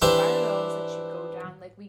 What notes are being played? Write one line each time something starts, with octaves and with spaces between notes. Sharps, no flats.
E3 D4 G4 C5 D5 E5